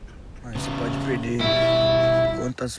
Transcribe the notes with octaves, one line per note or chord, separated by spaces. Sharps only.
C#3 B3
B2 G3 E4